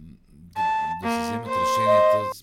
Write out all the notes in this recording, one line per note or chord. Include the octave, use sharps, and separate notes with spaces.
A5
A#3
C5
D#5